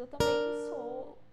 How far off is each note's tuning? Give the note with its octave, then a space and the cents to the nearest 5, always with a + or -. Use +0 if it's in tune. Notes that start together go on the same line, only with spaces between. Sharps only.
D4 +0 A#4 +0 D5 +0